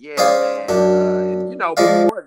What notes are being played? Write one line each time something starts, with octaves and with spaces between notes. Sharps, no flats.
C#4 G#4 C5 D5 F5
F#2 D4
F3 G#3 D5 F5